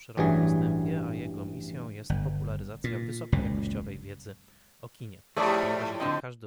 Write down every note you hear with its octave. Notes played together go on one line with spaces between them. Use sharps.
A1 G2 E3 F#3 G#4
G1
A#2
F#1 C#2 A#2
F2 A2 G3 A3 G#4 A4 D5
D3 C4 D#5